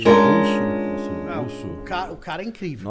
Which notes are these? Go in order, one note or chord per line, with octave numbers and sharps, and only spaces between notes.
G#3 C#4 D4 F4 A#4